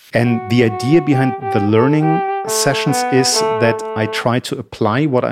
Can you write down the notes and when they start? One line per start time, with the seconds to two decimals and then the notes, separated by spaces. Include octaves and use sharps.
0.24 F#4
0.68 F#4
1.12 G4
1.43 G4
1.72 A4
2.01 G4
2.45 A3
2.89 B3
3.33 A3
3.78 A3